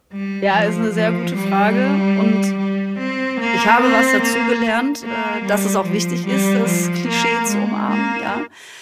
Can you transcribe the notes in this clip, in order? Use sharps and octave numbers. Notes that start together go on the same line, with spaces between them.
G3
F3
F3
G3
G3
C4
A#3
C4
A#3
A#3
G3
F3
G3
F3
A#3
G#3
A#3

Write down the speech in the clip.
Ja, ist eine sehr gute Frage. Und ich habe was dazugelernt, äh, dass es auch wichtig ist, das Klischee zu umarmen, ja.